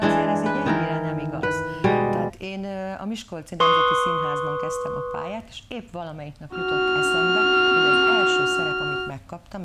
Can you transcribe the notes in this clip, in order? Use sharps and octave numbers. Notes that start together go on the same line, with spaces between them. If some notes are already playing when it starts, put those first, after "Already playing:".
E3 G#3 D4
B4
D#3 E3 A#4
B4
B2 G3 G#3
B4 C6 C#6 D#6
F#4 F6